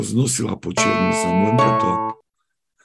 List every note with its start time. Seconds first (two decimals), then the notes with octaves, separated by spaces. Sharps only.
0.77 A3
1.58 A2 C#5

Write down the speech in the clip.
znosila po čiernu zem len preto,